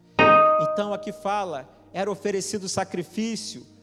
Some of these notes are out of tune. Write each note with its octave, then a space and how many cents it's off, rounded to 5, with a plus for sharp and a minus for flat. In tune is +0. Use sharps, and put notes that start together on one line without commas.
D#4 +0